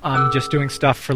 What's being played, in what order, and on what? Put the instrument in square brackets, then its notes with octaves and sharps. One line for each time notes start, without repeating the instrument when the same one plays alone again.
[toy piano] C#4 G#4 A#4 E6